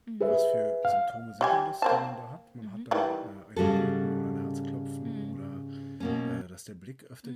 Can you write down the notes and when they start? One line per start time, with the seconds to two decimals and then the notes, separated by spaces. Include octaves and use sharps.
0.20 G#4 B4 E5
0.85 F5
1.41 G3 G4 G#5
1.82 A#3 C4 A5
2.91 D#3 E3 G3
3.56 G#2 C#3 G3 F#4 A4
6.00 B2 A#3 C#4